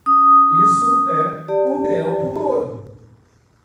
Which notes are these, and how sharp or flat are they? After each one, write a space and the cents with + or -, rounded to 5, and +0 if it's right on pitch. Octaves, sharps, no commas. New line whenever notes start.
C#4 +0 D#6 +0
G4 +0 D5 +0 A5 +35